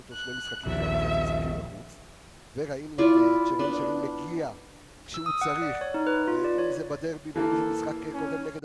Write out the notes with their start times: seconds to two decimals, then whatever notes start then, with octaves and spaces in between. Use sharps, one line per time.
0.13 F#6
0.66 A#1 D#2 E5
2.98 E4 F4 D5 D6
3.59 B3 D4
5.14 E6
5.26 D#6
5.41 F#5
5.62 D5
5.81 C#5
5.94 D#4
6.07 B4
6.28 F4
6.44 D5
6.59 C#5
7.36 E3 A#3 A4
8.14 C#4